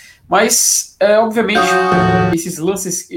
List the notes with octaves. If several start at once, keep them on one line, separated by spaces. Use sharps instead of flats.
F3 F#3 C#4 F4 F#4 D#6 G6
D#2 A2 F3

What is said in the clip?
Mas, é, obviamente, esses lances.